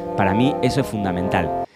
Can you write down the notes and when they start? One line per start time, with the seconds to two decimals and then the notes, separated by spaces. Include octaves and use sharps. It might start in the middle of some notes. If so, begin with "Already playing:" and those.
Already playing: G2 F3
0.12 D4
0.38 C4
0.55 A#3
0.72 G#3
0.89 F2 C3 F3 A#3
1.24 G#3
1.41 A#3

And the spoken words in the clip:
Para mí eso es fundamental.